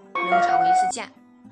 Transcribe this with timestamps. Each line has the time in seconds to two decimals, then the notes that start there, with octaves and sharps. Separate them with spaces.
0.15 F4 C5 C#6
0.32 F5
0.49 F#5
0.66 F#5